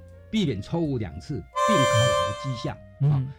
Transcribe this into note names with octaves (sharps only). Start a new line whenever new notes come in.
C5 D5 C6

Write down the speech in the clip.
避免错误两次，并考核绩效啊。